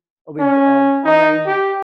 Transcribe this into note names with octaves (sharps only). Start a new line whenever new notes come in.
C#4
D#4
G4